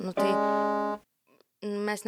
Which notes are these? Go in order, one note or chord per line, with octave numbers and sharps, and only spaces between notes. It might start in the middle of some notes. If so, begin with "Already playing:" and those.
G#3 C#4 G4 D5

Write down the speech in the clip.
nu tai mes